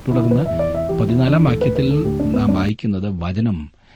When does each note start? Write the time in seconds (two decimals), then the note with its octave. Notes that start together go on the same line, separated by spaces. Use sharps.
0.12 D3 E4
0.31 E3 B4
0.46 E2 E5
0.59 D5
0.69 E3
0.75 E5
0.89 E3 G4
1.08 E2 E4
1.27 E3 D4
1.46 D2 A4
1.61 D2 B4
1.76 B4
1.86 D3 A4
2.05 D2 G4
2.20 D2 D4
2.34 B3
2.44 D2 D4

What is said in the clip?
തുടർന്ന് പതിനാലാം വാക്യത്തിൽ നാം വായിക്കുന്നത് വചനം